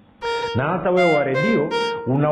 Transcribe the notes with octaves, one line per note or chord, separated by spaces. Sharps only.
A#4
F5
C5
A#4